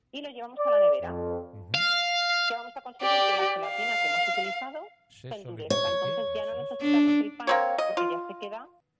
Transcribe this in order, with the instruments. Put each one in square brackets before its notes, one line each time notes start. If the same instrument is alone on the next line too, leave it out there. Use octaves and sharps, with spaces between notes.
[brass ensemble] D5
F2
[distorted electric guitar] F5
[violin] G4 D5
F5
[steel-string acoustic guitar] C#5
[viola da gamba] D4
[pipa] A#3 C4 C#5
D#5
F4